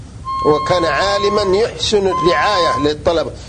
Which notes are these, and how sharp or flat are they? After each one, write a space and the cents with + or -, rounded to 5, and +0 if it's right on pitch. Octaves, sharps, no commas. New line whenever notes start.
C6 +35
C6 -10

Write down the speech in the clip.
وكان عالما يحسن الرعاية للطلبة.